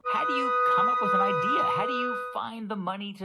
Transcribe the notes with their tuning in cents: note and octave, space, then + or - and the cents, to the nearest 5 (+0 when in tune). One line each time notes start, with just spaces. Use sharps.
B4 +5 D#6 +0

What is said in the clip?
How do you come up with an idea? How do you find the money to?